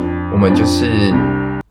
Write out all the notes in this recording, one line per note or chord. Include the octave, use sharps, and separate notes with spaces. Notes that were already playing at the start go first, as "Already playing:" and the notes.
Already playing: F2 F3 D4
F2 F3 D4
C2 C3 G3 D4 G4